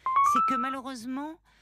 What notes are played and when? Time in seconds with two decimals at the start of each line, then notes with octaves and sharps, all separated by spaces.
0.06 C6
0.16 C#6
0.26 D6
0.36 E6